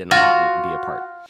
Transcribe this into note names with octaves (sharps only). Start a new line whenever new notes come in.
F4 F#4